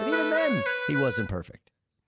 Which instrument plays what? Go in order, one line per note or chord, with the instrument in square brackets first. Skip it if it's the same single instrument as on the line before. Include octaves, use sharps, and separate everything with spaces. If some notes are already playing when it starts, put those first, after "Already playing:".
Already playing: [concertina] A3 A4
[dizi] B4
B4
C#5
B4
B4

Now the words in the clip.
And even then, he wasn't perfect.